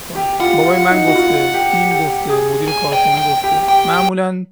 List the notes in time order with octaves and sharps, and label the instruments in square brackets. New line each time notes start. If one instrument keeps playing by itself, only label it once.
[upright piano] G4
[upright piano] F4 [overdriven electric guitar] F#5
[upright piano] F4
D#4
F#4
F4
G4
G4
G#4
[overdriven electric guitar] G#5
G5
G5
[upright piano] G4
[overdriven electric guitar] G5
G5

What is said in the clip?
کنه؟ بابای من گفته دین گفته مدیر کارخونه گفته. معمولا